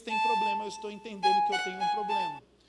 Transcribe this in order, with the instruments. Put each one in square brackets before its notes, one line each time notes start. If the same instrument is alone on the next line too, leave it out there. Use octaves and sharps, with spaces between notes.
[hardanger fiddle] A5
G#5
F#5
G#5
A5